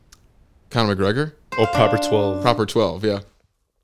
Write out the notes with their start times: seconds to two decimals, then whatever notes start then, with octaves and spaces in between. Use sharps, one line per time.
1.52 C5
1.63 F5
1.75 D4